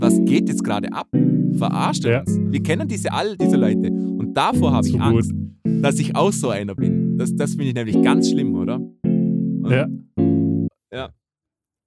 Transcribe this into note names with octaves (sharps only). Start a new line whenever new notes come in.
F#3 A3 C#4 E4
C3 D#3 F#3 B3 D4
G#2 F3 G#3
F#3 A3 C#4 F#4
F#2 D#3 G#3 B3
C3 E3 A3
C3 F3 A3
F3 A#3 C#4 F#4
C#3 F3 A3 C4
G2 E3 A3 C#4 F4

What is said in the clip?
Was geht jetzt gerade ab? Verarscht Ja. uns? Wir kennen diese all diese Leute. Und davor habe ich gut. Angst, dass ich auch so einer bin. Das, das finde ich nämlich ganz schlimm, oder? Und Ja.